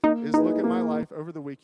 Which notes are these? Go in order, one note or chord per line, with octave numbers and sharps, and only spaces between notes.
A#3 D#4
D#4 E4 G#4 B4
A#3